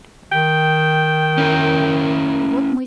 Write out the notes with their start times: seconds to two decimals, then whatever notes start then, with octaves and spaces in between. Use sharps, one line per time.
0.32 D#3 G5
1.38 C#4 E4 A#4